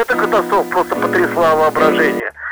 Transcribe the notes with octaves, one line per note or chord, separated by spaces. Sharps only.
F3 B3 D#4
A#2 G#3 B3 D4
F3 G#3 B3 D4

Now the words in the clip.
эта катастрофа просто потрясла воображение.